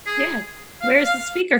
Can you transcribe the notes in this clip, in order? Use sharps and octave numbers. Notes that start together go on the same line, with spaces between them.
G#4
F5
F5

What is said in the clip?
Yeah. Where's the speaker?